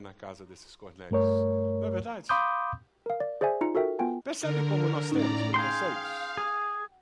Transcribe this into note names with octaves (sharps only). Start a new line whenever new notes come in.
G2 A3 A#4 C#5
F5 B5 C6 D6 D#6 G6
A#4 F5
D5
G#4 C5 D5 E5 G#5
D#4 F4 A#5 C#7
F#4 A4 A#4 E5 G5
B3 F4 G5 G#5
D3 A#4
A2 C#4 D#4 D5 A#5
G#4 F5 G5 C6
G#4